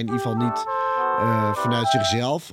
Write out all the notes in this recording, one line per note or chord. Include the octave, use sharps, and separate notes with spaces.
G4
A3 D4 G4 A4
A4 C5
B3 F#4
C4 E4 G4 B4 D5
E5 G5